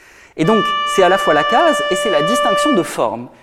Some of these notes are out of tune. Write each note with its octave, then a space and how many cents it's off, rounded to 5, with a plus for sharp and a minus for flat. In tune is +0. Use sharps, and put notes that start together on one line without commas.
D5 -5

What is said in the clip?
Et donc, c'est à la fois la case et c'est la distinction de forme.